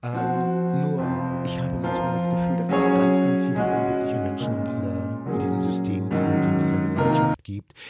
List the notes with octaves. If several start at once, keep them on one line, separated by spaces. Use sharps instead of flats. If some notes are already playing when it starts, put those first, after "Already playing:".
F3 C4 F#4
F2 C3 F3 C4 F4
F3 C4 F4 A#4
F#3 C#4 G#4 C#5
C#3 G#3 C#4 F#4
A#2 G#3 C#4
A#2 F#3 A#3 C#4 G#4
G#2 D#3 F#3 C#4
C3 D#3 A#3 F4 A#4